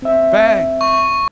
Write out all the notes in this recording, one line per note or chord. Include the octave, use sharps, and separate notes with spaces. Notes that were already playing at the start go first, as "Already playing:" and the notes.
C4 E5
C#6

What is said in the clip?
bang.